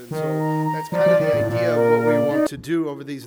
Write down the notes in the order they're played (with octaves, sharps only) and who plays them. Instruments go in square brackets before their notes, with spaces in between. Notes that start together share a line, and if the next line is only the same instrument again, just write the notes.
[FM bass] D#3 [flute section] D#5
[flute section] A#5
A#5
[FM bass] F3 [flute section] D5
[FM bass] F3
[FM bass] D#3 [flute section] D5
[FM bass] A#2
A2
[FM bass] A#2 [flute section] D5
[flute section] A#4
D5
D#4